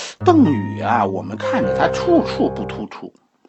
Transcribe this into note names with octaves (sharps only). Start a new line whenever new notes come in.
G#2
A#5
C5
C2
G#4